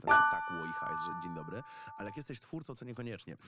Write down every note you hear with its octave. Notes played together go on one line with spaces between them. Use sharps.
A5 D6 F#6